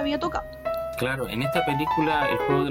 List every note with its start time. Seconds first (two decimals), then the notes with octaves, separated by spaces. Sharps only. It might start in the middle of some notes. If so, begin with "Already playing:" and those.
Already playing: D#5
0.65 E5
1.44 E5
1.55 F#5
1.68 A5
1.87 B5
1.91 A5
2.01 G#5
2.10 A5
2.22 C#5
2.31 B4
2.40 G#4
2.50 F#4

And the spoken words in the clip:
había tocado. Claro, en esta película el juego de